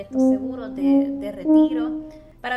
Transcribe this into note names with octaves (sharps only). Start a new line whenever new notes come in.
C4
C#4
D#4